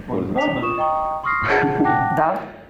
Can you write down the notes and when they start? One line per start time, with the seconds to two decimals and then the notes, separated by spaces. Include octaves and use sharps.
0.38 B6 F7
0.62 F4 C#6 D#6 E7
0.78 D#5 G5 A#5 C#6 D#6
1.24 C6 C#6 D#6 F6 A#6 C7
1.49 G#4 F#5 A5
1.84 F#5 G5 A5 D6 F#6 A#6